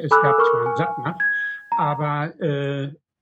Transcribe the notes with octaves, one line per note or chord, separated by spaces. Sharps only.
A4 G#5 B5 D6 E6 F#6
A#4 C#6 F6
G#5
G#6
A#5